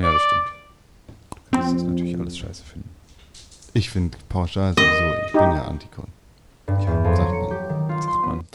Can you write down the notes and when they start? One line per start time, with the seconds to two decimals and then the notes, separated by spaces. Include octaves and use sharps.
0.03 D5
1.53 F2 C4
4.77 D#5
5.34 D#4 G4
6.68 G2
6.87 E2
7.04 F2
7.18 F#3
7.33 C#7
7.51 G4
7.69 D#3
7.89 F4
8.08 C6
8.23 B3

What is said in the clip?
ja, das stimmt. Du kannst das natürlich alles scheiße finden. Ich finde pauschal sowieso, ich bin ja Antikon, Ja, sagt man. sagt man.